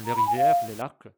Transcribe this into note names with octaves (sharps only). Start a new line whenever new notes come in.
A#5
B5
G#5
F5